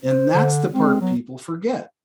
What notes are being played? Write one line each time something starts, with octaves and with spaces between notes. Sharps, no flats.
C5
D3
G#3 C4
F#3 B3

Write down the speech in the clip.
And that's the part people forget.